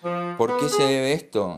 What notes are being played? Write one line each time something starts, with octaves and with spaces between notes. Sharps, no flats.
F3
B3
G#4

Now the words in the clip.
¿Por qué se debe esto?